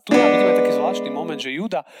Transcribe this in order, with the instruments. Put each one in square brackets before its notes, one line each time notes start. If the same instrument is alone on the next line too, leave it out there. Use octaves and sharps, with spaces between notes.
[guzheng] G#3 B3 [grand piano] D4